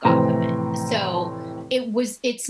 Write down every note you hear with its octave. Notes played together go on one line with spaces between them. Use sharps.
F1 A2 E3 C4 A#5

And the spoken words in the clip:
off of it. So it was, it's